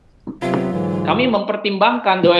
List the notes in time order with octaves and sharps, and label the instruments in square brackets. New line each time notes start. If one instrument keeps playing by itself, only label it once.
[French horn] C3 [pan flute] F#3 [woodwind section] B3 E5 [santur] F4
[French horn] G#2 [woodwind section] B2 D3 E3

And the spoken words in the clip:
kami mempertimbangkan